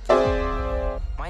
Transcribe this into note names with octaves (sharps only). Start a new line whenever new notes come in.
C4 G#4 C5 D5 E5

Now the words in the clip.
dark. My